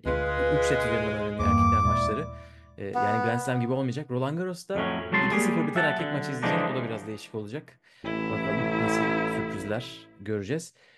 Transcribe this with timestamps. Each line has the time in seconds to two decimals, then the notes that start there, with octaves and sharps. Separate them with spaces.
0.05 D2 G#3 F4 B4
1.39 E2 G2 D#3 E3 A#3 D6
1.84 D#2 A#2 G#3 E4 D5
2.95 B3
4.75 F2 A2 F#3 C#4
5.12 C2 F#3 G#3 A5 C6
5.32 G3 A#3 G4 G#4
5.75 F#3 E5 F#5 A5
5.99 D3
6.43 D3 E3 F3 G#3 D4 D#4
8.04 A1 E4